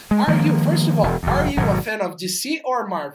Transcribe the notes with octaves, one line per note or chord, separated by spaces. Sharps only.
G#3
D#3 F3 G#3 A#3
E1
F#1 E2
G#1 B2 F#3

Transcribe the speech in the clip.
Are you, first of all, are you a fan of DC or Marvel?